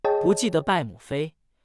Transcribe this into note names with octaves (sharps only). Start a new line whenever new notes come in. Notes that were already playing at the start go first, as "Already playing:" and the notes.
G#4 C#5 D#5 G5 A5